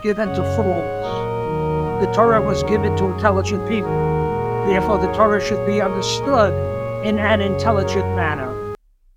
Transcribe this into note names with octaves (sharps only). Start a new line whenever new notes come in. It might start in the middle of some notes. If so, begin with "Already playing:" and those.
Already playing: D#5
F#2 C#3 G#3 C#5 F#5
G#2 G#3
A#2 F#3 A#4 D#5
D#2 D#3 F#3
A#2 F#3 F#4 A#4
D#2 C#3 F#3 G#4 C#5
F#2 D#3 G#3 F#4 A#4
F#2 F#3 G#4
G#2 F#3 G#4
D#2 D#3 G#3 F#4 A#4
A#2 G#3
D#2 D#3 F#3
G#2 F#3 G#4 C#5
A#2 F#3
A#2 G#3 A#4 D#5
F#2 C#3 F#3 G#4 C#5
A#2 G#3
F#2 F#3
F#2 C#3 F#3
F#2 F#3 F#4 A#4
G#2 G#3 G#4